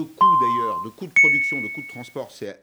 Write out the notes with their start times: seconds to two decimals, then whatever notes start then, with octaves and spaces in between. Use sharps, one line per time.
0.21 C6
1.16 C#7